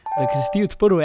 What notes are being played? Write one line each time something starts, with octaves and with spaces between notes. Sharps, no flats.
A5
G5
D5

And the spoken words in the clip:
da ki si ti odprl